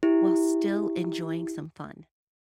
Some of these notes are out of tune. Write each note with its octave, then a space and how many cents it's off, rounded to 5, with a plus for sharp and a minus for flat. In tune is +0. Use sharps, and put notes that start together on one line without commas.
E4 +0 G4 +0